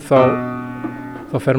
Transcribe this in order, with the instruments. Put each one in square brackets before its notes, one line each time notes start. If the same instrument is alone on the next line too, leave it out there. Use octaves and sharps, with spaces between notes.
[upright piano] B2 D#5 D6 E6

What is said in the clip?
þá þá fer